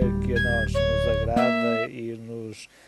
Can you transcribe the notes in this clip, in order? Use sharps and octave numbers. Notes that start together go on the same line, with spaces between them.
D1 G3
G#6
C#5
A#3 E5